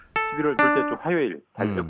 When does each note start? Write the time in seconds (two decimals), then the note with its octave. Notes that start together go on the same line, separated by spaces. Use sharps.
0.16 A4
0.59 D4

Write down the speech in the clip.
11월 둘째 주 화요일, 달력 음.